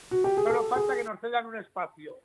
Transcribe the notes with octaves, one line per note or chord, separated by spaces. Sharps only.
F#4
G4
G#4
A4
G#4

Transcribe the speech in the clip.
solo falta que nos cedan un espacio.